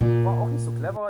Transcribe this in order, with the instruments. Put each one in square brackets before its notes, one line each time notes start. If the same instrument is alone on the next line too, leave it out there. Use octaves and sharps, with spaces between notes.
[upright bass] A#2